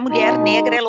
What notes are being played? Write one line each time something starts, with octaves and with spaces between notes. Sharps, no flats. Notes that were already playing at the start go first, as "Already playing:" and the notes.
B2 D#4
G#3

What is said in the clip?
mulher negra ela